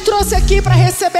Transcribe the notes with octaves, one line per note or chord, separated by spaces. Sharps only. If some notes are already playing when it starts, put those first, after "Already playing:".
B1
F#1
B2